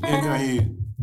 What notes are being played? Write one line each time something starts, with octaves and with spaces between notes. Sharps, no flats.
E4
C#4
D#4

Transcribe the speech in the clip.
Jag, jag är ju